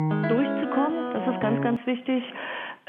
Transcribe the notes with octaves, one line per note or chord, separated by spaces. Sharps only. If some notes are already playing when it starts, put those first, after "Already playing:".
Already playing: D#3
G#3
E4
C#4
B3
B3
F#3
C#3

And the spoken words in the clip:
durchzukommen. Das ist ganz, ganz wichtig,